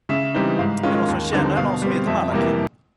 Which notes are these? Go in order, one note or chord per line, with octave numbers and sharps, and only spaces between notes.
C#3 E5
E3 G3 C4 D#4
G#2 F5
D#3 G#3 C#4 F4
D#2
D3 G3 C4 D#4
B2 F5
G3 C4
F2 E5
C3 E3 G3 A#3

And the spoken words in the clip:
Är det någon som känner någon som heter Malaki?